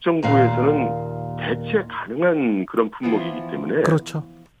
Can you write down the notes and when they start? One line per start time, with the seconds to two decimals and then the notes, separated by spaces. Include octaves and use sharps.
0.23 D#2 A#2 F5
3.03 E3 F3 B3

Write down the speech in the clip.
정부에서는 대체 가능한 그런 품목이기 때문에 그렇죠.